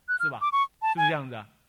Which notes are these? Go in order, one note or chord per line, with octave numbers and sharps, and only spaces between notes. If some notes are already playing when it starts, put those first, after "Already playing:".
F#6
F6
D6
C#6
A5
G#5